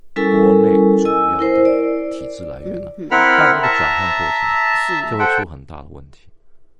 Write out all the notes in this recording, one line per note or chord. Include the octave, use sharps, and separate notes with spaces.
G3 C#4 E4 A4 A#4 G#5
D#5 G#5 E6
E4 A#4 C5
D5
C4 E4 A#4 F#5 B5 F6
E5 A5 A#5
A4 C5 F#5 G5